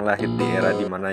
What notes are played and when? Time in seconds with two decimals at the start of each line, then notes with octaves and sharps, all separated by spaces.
0.19 A#1
0.40 B3
0.62 G#2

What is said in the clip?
yang lahir di era di mana